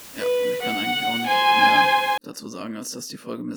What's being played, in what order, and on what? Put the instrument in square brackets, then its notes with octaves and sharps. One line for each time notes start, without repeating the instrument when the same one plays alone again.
[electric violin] B4
F#5
C5 G#5